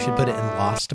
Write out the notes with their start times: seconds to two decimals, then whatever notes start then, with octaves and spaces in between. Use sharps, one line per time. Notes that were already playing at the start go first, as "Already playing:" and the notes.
Already playing: A2 G3 B3
0.27 A3